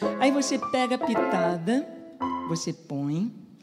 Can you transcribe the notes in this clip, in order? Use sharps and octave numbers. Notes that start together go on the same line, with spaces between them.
G#3 E4 C5 C#5
D6
E4 A#5
C4 C#4 E4 F4 A4 E5
E4
F2 B5 C6